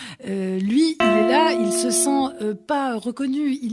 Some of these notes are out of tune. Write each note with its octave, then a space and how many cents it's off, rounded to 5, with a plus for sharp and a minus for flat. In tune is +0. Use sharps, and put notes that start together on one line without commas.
A#3 -30 F4 +0 E5 +0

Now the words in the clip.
lui, il est là, il se sent pas reconnu.